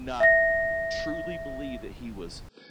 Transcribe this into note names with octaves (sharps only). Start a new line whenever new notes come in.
E5 A#6